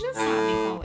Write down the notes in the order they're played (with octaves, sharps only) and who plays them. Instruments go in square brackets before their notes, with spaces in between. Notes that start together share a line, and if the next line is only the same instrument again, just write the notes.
[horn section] A2